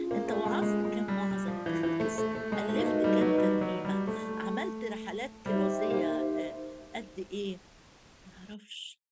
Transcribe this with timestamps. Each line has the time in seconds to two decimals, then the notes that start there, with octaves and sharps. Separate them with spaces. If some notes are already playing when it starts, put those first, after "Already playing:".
Already playing: C#4 F4 G#4
0.11 A#3
0.28 A3
0.46 G#3
0.62 G#3
0.85 G#3
1.08 G3
1.31 G3
1.48 F3
1.66 E3
1.83 E3
2.00 A3
2.18 A3
2.35 A3
2.52 G#3
2.69 A3 D#4 F#4 B4 D#5
2.79 A#3
2.86 A3
3.04 G3
3.21 F#3
3.38 G3
3.61 F#3
3.85 G3
4.07 A3
5.45 G3 D#4 G4 C5 E5
5.91 A#3